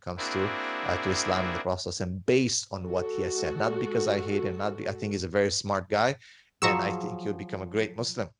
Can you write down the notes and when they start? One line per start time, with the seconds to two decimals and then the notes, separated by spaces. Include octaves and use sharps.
0.17 A#3 C4 D4 E4 F#4 G#4
2.84 G#3 F#4 A4
6.62 F3 F#3 G#4 A#5 C#6 E6